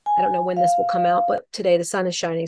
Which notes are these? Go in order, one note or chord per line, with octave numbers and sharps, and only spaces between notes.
G#5
F5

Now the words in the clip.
I don't know when this will come out, but today the sun is shining.